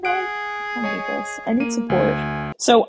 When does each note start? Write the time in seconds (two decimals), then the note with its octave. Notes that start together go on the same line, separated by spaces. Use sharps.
0.05 G#4 F#5 F#6 D7
0.84 C#5 D#5 G#5
1.60 A#3 D#7
1.90 D2 G#5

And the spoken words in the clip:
what? I don't need this. I need support. So